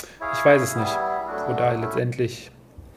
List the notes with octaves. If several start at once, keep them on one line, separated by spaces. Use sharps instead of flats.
E4 G#4 C#5 F5
G3 B3 E4 G#4
F#3 A3 D4 F#4
A3 C#4 E4